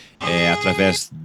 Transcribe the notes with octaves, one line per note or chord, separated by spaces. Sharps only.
G#4